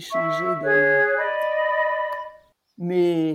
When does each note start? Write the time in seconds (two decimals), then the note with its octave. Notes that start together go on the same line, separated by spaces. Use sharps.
0.11 E5 C#6
0.64 G#4 C#5 F#6
1.17 D5 D#5 B5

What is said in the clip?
changer de... Mais